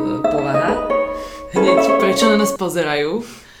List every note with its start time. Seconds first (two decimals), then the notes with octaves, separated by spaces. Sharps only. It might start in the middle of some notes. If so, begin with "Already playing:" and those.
Already playing: D#4 B4
0.24 E5
0.38 E5
0.54 D#5
0.68 B4
0.90 C#5
1.56 C#4 E4 A4 B4
1.67 C#5
1.77 E5
1.89 C#5
2.00 C#5
2.21 C#5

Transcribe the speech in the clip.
povaha, hneď prečo na nás pozerajú,